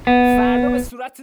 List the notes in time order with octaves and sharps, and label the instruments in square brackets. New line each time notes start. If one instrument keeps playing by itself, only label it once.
[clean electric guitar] B3